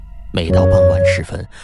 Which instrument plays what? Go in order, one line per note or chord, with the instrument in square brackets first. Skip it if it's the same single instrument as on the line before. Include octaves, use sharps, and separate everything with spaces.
[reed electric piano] F#2 [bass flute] C#5